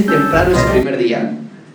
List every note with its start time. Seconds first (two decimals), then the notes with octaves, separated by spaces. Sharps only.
0.08 C#4 A4 G6
0.34 G1 F2
0.54 C2 F#2 B2 F4 D#5 A#6
0.67 G3 A3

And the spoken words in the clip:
temprano ese primer día.